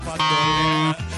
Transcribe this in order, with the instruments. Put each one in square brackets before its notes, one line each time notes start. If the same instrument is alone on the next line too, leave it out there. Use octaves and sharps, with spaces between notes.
[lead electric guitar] D#3